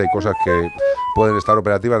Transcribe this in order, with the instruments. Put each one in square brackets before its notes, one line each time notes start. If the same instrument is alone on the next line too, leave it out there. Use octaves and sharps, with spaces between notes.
[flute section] F#5
D#4
A5
C5
G#5
C#5
B5
A5
C#6
D6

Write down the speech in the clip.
hay cosas que pueden estar operativas